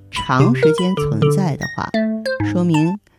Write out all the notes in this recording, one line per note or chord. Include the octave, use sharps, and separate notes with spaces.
B5
C3
A#4
B5
D3
D3
A#6
A3
C5
G#2
A5